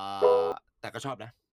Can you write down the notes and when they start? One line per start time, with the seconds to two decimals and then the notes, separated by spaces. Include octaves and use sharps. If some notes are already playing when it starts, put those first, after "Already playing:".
0.22 G#4 B4 D#5 F#5 B5